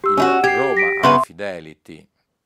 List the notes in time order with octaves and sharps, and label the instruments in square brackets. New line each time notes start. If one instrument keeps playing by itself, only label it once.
[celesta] G4 E6
[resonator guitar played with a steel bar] C#4 D#4 F#4
[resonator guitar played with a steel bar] G4 [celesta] G#6 C7
[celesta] A#6 B6 D7
[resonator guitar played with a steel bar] C#3 B3 B4 [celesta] E5 C6